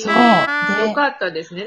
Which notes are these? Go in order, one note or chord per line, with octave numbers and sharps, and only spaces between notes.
E4
D4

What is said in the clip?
そう。で、よかったですね。